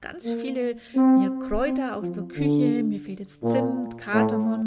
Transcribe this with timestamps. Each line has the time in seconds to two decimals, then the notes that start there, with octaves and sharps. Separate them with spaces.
0.24 A#3
0.95 C4
1.65 C4
2.01 F3
2.36 D3
3.42 A#2
4.13 A2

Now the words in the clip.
ganz viele mehr Kräuter aus der Küche. Mir fehlt jetzt Zimt, Kardamom